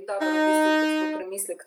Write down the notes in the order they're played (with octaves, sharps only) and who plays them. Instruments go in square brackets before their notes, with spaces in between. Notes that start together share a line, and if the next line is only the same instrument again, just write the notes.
[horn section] D#4